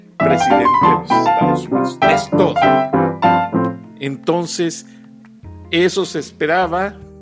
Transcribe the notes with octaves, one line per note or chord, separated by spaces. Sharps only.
G2 E3 B3 E5
F5
G5
C2 C3 G3 D4 F5 A5
C6
B5
E2 D3 F3 A5 C6
B2 A3 E4 G5 B5
F5 A5
D2 D3 F3 B3 F4
C3 G3 C4 F4
E2 D3 G3 E5 G5
F5
G2 D3 F3 A3 D4
F5
D3 G3 C4 E5 G5
G2 E3 G3 C4 F4
G2 F3 C4 F5 A5
A2 F3 C4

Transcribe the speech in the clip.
presidente de los Estados Unidos. Es todo. Entonces, eso se esperaba,